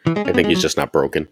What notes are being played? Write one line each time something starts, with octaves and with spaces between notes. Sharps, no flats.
E3
G#3
C#4
B3
G#3
F#3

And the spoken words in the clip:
I think he's just not broken,